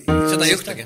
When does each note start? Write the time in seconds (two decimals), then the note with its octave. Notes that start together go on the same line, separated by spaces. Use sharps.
0.08 E2 D#3 D#4